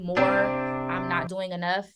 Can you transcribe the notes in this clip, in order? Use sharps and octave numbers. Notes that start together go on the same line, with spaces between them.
C3 C4 D4